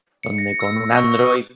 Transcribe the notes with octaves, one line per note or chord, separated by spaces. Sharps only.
C#7
A#6
E6
C#6
C#6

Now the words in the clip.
donde con un Android,